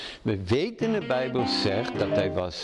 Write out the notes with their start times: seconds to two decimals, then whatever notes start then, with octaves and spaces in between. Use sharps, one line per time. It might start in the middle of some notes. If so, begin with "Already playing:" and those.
0.81 D#2
1.01 A#3
1.39 G3 C4 D4 F4 G5
1.71 B3 F#5
1.95 G#2 D3 D#3 D4 G4
2.11 D#5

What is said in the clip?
We weten de Bijbel zegt dat hij was